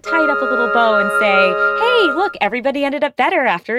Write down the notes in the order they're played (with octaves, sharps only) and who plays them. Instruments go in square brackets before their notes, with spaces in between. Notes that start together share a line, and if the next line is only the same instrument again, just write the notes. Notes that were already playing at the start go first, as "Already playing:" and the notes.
[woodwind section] G#3 G#4 C#5 D#5 D#6 F6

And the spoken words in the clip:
tie it up a little bow and say, "Hey, look, everybody ended up better after